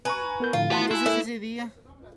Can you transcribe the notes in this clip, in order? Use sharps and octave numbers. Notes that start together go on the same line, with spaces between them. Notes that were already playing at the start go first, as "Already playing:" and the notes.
B4 G#5 A#5 C#6
B3 A#4 G6
A2 D3 F3 F4
A3 E4 F#4 B4 F#5 A5 C6
E4 G#5 E6 F#6
A3 E5